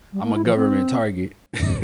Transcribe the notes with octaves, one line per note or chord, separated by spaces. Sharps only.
G3
A#3
E4
F3
C4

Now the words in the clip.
I'm a government target.